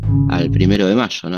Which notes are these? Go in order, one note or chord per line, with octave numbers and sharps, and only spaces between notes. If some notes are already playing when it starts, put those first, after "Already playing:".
Already playing: G#1
C#3
C#3
G#1